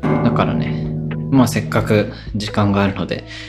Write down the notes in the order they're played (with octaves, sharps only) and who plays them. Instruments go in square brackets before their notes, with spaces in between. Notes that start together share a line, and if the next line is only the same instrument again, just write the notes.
[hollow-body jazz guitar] D#2 G#2 B2 D3